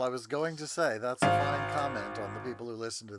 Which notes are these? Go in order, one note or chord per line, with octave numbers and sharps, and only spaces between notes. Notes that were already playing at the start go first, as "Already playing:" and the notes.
G#1 F5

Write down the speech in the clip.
I was going to say that's a fine comment on the people who listen to